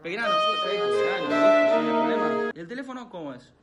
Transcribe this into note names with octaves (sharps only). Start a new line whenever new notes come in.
D#5
G#4
C5
D4 E5
A#3 D#4
G#4